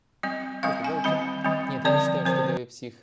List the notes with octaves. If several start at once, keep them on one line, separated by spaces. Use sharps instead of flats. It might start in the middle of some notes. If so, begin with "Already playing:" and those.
G3 C4 D#5
G3 C4 F5
G#5
D#3 G3 C4 B5
D#3 G3 C4
D3 F3 C4 D5
D3 F3 C4 C5